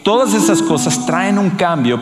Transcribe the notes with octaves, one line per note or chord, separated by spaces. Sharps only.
D4
E4
B3
B3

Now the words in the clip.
todas esas cosas traen un cambio,